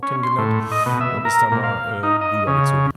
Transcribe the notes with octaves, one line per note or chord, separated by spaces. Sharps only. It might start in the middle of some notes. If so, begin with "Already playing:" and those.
C#4
C6
A2
D#5
B2
E5
A#4
A#2
F5
D#4
D#5
C#3